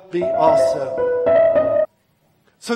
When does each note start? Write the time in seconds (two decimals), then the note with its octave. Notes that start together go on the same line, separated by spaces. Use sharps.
0.21 E5
0.34 F5
0.47 E5
0.59 C5
0.98 B4
1.26 E5
1.35 D#5
1.55 D#5